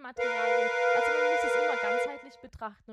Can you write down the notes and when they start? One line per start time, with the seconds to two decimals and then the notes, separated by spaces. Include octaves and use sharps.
0.19 A#4 B4 F5